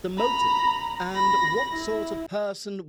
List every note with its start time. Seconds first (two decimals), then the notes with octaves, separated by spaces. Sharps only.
0.17 A#5 B5
1.15 B5 A#6
1.71 E4